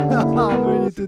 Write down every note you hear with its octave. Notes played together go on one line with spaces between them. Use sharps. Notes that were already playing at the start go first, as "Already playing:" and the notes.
Already playing: D3 C#4 G4
A#3
E4
A#4
B3
F#4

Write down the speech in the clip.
tête. Arnaud, il était